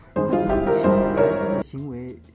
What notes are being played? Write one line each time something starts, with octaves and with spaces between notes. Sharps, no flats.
G#1 G2 G3 G#4 C5
F4 G#4
E4 G4
G4 A#4
G#1 G2 G3 G#4 C5
A#4 C#5